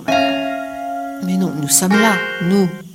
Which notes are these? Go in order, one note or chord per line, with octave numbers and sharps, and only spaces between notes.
C#4 E5 F5 G#5 A#5
F#4 G#4 A#4 C5 G#5